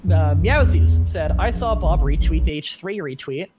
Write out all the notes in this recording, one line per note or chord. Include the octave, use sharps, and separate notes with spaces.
F#2
B1
E2
A#1
A#1
G1
B1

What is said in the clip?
Meowsies said, "I saw Bob retweet the H3 retweet.